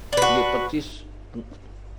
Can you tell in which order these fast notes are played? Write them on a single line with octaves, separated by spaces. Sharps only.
D4 B4 F#4